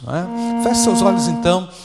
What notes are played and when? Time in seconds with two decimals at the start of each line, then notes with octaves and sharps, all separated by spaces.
0.25 A#3